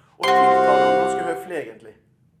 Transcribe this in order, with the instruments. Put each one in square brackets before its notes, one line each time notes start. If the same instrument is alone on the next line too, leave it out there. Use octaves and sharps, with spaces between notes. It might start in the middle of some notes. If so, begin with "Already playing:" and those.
[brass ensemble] C2 F5 F#5 [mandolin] F#4 C6 [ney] G4 [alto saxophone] C5